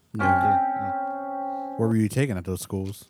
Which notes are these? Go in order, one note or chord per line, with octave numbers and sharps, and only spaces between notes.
C4 C#4 G5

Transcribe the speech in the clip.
I'm Yeah. okay. Yeah. What were you taking at those schools?